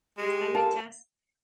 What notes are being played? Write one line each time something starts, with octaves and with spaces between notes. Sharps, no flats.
G#3 G4
A4 A#4 F5 A5